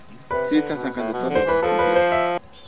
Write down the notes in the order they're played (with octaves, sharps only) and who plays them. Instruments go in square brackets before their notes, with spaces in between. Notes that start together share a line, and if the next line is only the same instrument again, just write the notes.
[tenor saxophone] C3 [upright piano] B4
[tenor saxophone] D3
B2
A2
B2
D3
[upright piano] C5
[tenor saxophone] E3 [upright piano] B4
[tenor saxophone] F3 [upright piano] A4
[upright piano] B4
C5
E5